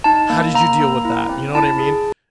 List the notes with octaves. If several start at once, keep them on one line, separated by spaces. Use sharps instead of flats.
D#4 A5
A#3
A#3 A#5
A#3
E4
C4
E4 A5
G#4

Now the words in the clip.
How did you deal with that? You know what I mean?